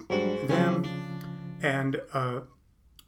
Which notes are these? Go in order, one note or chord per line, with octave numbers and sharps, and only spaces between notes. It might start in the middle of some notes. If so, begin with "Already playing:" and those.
G#2 F#3 G3 D4 F#4
C#3 F3 F#3 C4 C#4
D4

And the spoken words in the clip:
them, and uh,